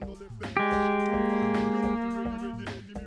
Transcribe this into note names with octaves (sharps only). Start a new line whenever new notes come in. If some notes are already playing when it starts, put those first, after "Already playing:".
G#3 G4
A#3